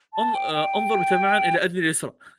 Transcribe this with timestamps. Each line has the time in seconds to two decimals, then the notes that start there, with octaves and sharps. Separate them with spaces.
0.14 A5
0.34 G5
0.53 G5